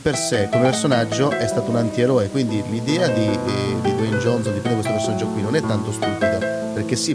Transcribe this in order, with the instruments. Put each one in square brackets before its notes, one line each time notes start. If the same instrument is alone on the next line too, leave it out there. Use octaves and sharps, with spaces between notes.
[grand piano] E3 [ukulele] E5 G5
[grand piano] A3 [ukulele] D#5 F#5
[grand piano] A2 [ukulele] E5 G5
[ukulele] G5
[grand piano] A3 [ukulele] D#5 F#5
[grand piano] E3 [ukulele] D#5 F#5
[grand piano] E3 [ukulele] D#5 F#5
[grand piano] F#4 [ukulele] C5 E5
[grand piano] G3
D#4
D#4
G3
D#4
B2
A3
B2
[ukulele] D#5
[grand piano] D#4 [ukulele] C5
[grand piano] B2
B2
A3
[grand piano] A3 [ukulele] G4
[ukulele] A4
[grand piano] C3
[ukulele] B4
[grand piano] E3 [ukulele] C5
[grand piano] E3 [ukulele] C5
[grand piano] E3 [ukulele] D#5 F#5
[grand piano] A2 [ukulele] E5 G5
[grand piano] F#3
A3
A3
A2
A3
[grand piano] E3 [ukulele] D#5 F#5
[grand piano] A3 [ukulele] C5 E5
[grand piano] E3 [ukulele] C5 E5
[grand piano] A3
E3